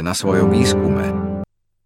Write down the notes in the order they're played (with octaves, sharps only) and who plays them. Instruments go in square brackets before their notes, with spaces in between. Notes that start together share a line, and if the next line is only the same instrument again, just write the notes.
[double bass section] F2 G#2 D3 G3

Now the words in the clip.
na svojom výskume.